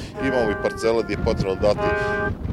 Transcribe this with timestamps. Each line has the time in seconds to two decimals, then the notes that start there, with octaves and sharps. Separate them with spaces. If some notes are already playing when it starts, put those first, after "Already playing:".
0.15 G#3 G4 A4
0.96 F4
1.77 G#3 G4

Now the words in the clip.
imamo i parcela gdje je potrebno dati